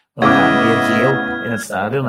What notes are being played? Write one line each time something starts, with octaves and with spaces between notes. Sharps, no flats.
A2 C#3 B3 D#5 E5 D6 F6 G#6